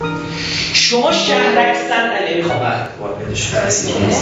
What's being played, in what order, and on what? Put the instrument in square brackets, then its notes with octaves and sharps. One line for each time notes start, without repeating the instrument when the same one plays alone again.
[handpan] E3 D4 [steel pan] A#4 D#6
[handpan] G3 E4 [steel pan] D#6
[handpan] G3 A#4 [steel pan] G#4
[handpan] E4 [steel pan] C#5
[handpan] A#2 G4 [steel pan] F#5